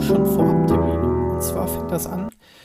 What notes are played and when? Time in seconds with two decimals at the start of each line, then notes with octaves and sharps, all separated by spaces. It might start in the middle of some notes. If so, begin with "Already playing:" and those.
Already playing: D2 C3
0.09 G3
0.40 E3
0.70 E2
0.99 B2